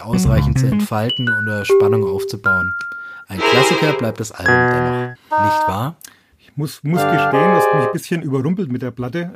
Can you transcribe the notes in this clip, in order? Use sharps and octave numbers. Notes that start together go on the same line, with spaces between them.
F#3
C2
C#2
C3
G#3
F#7
F#6
G4
F6
E4 G4 G#4 A#4 C5
B2 G#6
D#4
G2 D3 D4 G4 F5
G4 G#4 C5 D5 D#5 G#5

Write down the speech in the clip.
ausreichend zu entfalten oder Spannung aufzubauen. Ein Klassiker bleibt das Album dennoch. Nicht wahr? Muss, muss gestehen, du hast mich ein bisschen überrumpelt mit der Platte.